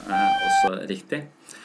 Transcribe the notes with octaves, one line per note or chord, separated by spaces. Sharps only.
G5
G5